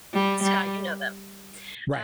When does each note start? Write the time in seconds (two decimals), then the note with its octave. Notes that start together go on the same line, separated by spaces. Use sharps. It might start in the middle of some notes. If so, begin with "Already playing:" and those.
0.13 G3
0.43 G3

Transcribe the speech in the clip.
Scott, you know them. Right.